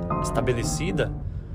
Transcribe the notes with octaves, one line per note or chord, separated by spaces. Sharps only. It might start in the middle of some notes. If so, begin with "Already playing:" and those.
Already playing: F2
D2 C6 D#6
C3
D#2
D3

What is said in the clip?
estabelecida